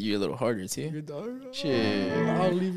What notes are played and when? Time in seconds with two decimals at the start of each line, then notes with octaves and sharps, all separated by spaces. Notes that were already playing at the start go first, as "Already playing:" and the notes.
1.70 G2 C4 F4
2.13 A#2 E3 E4 A4